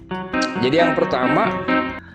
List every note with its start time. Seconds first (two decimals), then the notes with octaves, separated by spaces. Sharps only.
0.11 F#3
0.33 C4 D#4
0.55 F#3
0.78 C4 D#4
1.01 F#3
1.23 C4 D#4
1.46 F#3
1.68 C4 D#4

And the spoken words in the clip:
Jadi yang pertama,